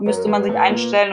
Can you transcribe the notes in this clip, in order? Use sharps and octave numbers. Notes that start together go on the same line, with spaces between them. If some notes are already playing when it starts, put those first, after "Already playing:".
F#2 F#3 B4
A#4
G#2 G#3 B4
A2 A3
A#2 A#3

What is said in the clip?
müsste man sich einstellen